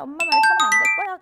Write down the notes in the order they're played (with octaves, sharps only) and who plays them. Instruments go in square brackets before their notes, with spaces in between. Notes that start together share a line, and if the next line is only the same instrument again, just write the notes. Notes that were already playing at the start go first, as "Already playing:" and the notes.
[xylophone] E7
A5
G6
D#6
B6
D7